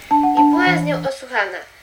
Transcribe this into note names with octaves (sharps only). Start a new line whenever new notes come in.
D4 A5
F#5
D4 A5
B5
E3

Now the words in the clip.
i była z nią osłuchana,